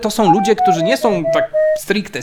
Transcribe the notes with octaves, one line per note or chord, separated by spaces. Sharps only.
G#5
G5
F#5
D#5
E5
D#5
E5
D#5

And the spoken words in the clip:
to są ludzie, którzy nie są tak stricte,